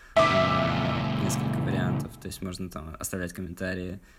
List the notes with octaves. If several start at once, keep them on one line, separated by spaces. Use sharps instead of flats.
C#2 A#2 E5 D6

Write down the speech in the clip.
а, несколько вариантов, то есть можно там оставлять комментарии